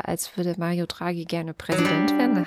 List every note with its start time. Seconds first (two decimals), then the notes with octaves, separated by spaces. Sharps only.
1.72 F#3
1.78 D4
1.85 G3